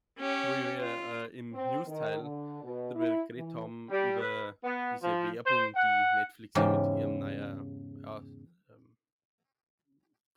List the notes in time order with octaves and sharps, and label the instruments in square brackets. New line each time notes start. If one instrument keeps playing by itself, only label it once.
[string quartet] C#4 G4 C#5
F4
[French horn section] C4
D#3
D3
B2
E4
E3
[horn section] G3
B4
B3
F3
C5
F#5
[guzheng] E2 G#2 C#3 G4